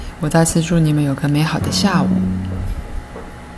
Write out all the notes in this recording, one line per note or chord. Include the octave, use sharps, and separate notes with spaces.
F#2 F#3 A3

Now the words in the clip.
我再次祝你们有个美好的下午。